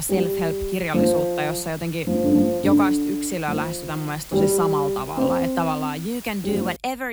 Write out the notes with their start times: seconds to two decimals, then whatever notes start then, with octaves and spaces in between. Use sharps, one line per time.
0.09 G3
0.94 F3
2.07 F3
2.24 D3
2.35 F3
2.64 D3
3.48 F3
4.32 G3
5.17 C4
6.44 G3
6.53 F3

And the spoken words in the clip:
self-help-kirjallisuutta, jossa jotenkin jokaista yksilöä lähestytään mun mielestä tosi samalla tavalla. Että tavallaan you can do whatever